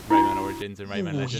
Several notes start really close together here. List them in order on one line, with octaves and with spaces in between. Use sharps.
E4 D4 F#4